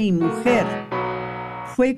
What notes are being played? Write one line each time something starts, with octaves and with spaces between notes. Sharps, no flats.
A3 A#3 F#4
E2 B2 F#3 G#3
B1 F#3 B3 F#4 B5